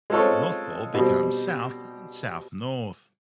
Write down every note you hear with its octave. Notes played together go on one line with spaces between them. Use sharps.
G#3 C4 F4 A4 C#5
B2 G3 C4